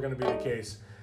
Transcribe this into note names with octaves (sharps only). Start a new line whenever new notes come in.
G3 A3 D#4